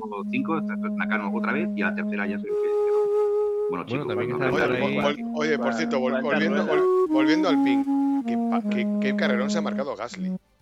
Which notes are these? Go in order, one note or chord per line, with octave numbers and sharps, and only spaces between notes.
G#3
G#4
F#4
G#3
A#3
G#3
F#4
D#4
C#4
C#4
A#3
G#3
G#3
F#3